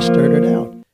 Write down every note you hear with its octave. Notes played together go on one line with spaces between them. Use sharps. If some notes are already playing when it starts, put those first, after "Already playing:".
Already playing: F3 A#3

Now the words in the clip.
started out.